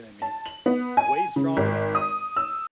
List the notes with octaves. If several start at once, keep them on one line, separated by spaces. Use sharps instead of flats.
A5
F#7
B3
G#5
C#3
G#1
D#6
E6